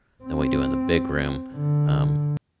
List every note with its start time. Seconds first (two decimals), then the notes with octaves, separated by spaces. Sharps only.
0.25 C4
1.55 D3